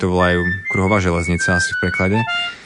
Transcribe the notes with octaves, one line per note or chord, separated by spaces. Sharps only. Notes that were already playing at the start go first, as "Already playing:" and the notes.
A6
C7
C#7
G6
F#6
C#7
A5
F5